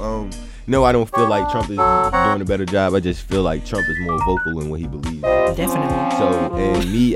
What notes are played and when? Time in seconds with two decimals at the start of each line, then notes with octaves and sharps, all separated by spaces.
1.13 G4 C#5
1.30 D4
1.78 F#3 A4
2.13 C4 C#5 F#5 A#5
3.78 A6
3.95 B6
4.09 D6
4.21 A#5
4.37 F#6
5.24 C3 G3 F4 G4 C5 D#5
5.60 F3 C4 C#4
6.48 F3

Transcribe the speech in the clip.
Um, no, I don't feel like Trump is doing a better job. I just feel like Trump is more vocal in what he believes in. Definitely. So, and me